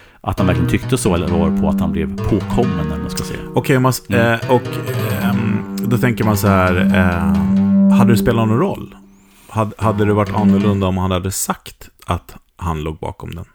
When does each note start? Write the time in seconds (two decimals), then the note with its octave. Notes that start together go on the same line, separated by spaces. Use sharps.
0.38 B2 D#3
0.83 B2
1.05 F#2
1.16 G2
1.27 G2
2.18 A2
2.29 F#2
2.40 G2
2.51 B2
2.63 D#3 F#3
4.42 C3 E3
4.65 B2 D#3
4.87 C3
4.94 B2
4.99 A2
5.10 G2
5.21 F#2
5.33 G2
6.22 F#2
6.34 G2
6.46 F#2
6.67 G2
6.89 F#2
7.12 G2
7.34 G2
7.56 G2
9.82 F#2
10.26 G2
10.38 G2
10.49 G2
10.60 C3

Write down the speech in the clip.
att han verkligen tyckte så eller var på att han blev påkommen eller man ska säga? Okej, man, Mm. eh, och ehm, då tänker man så här, eh, hade det spelat någon roll? Hade, hade det varit annorlunda om han hade sagt att han låg bakom den?